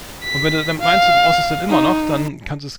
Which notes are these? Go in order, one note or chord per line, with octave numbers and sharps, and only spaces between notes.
B6
F5
D#4